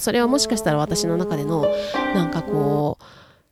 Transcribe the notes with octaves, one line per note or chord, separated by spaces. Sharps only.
A3
G#3
D5
C4 D4 G4
G#3